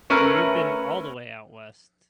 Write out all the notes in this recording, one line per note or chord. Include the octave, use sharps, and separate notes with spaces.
A3 C#4 A#4 B4